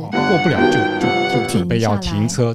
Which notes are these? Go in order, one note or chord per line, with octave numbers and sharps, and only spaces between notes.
G1 G2 D3 F#5
G1 G2 D#3 F#3 G5
G1 F2 C3 F#5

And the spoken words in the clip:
过不了就就就准备要停车。